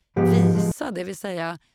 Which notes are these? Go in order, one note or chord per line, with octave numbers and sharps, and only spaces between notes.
G#2 F3 G#3 B3 G4
F3 G#3